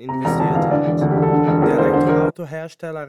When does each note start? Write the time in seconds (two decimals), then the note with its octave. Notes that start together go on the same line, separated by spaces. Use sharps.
0.09 C3 A#5
0.25 E1 A#5
0.40 D2 A5
0.55 E3 F5
0.71 D3 D5
0.87 E1
1.01 D2 A4
1.11 G4
1.17 E1
1.22 A4
1.31 D3
1.48 E1
1.62 E2 A#4
1.78 E1 C5
1.93 D3 C5
2.09 A#4